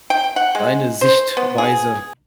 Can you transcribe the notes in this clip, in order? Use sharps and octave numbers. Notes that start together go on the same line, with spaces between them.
G5
F#5
G#3
C5
B3
G#4